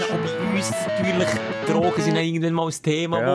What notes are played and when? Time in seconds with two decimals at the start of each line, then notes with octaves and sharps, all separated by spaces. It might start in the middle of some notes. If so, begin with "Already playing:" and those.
Already playing: A4
0.09 E3 A3
0.25 A2 B4
0.40 F#3 A3
0.56 A2 C#5
0.72 F#3 A3 E5
0.88 A2 D#5
1.04 F#3 A3 E5
1.19 A2 D#5
1.35 F#3 A3 C#5
1.51 A2 C#5
1.62 G#4
1.67 G#3
1.82 A2 A4
1.99 G#3 G#4